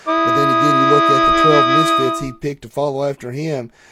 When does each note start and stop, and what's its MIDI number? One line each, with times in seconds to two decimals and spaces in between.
0.08 2.35 64
0.08 2.35 87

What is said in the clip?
But then again, you look at the twelve misfits he picked to follow after him,